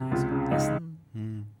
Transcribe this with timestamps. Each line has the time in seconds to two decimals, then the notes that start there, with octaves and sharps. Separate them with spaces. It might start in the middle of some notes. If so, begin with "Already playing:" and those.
Already playing: C3
0.11 C#2 F4
0.31 C#3
0.51 C#2 D#4